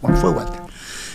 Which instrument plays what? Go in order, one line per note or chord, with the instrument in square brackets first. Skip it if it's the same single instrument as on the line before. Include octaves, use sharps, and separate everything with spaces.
[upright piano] F3